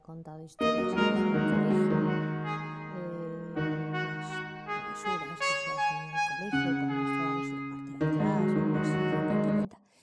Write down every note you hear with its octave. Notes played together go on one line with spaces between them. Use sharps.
A#3 D#5
F#3
F#3
G#3 A#4
F#3
D#3 F#4
G#3
F#3
D#3
F#4
G#4
D#3 F#4
F#4
F#4
G#4
G#4
C#5
G#5
G#5
C#3 F#5
G#4
D#3
G#3
F#3
D#3
D#3 F#4
F#3
D#3
G#3
G#3